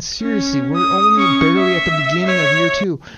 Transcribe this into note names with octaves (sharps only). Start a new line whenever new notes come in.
C#4
D#6
C#4 C#6
E5
C#5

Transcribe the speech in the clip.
Seriously, we're only barely at the beginning of year two.